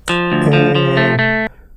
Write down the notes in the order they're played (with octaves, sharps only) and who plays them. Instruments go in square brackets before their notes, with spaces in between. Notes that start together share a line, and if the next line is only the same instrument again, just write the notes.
[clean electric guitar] F3
D2
F3
F3
A3
A3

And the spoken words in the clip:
eh,